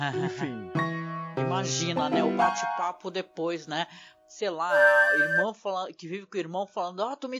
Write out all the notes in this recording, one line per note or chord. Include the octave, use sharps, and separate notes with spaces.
F#4
E3 C#6 A#6
C3
C4 A5
G3 B3 E4 F4
F5 F#5 G#5 A#5 C#6 G6
D5 G6